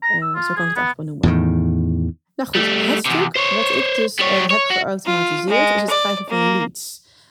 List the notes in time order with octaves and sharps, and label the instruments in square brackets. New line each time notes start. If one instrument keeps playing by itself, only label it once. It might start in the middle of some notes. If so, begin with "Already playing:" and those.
[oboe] A#5
E6
F4
G#4
B3
[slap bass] E2 A2 D#3
[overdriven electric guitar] G3 A3
E2 C3
C5 C#5
G3 C#5
C#5
F#4
[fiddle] F4
G#3
D5
A#3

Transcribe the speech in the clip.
Uh, zo kan ik het eigenlijk wel noemen. Nou goed, het stuk wat ik dus uh, heb geautomatiseerd is het krijgen van leads.